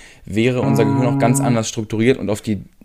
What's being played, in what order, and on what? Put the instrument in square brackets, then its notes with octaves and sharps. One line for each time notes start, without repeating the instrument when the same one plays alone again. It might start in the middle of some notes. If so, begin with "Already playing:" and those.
[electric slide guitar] C#3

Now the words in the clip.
wäre unser Gehirn auch ganz anders strukturiert und auf die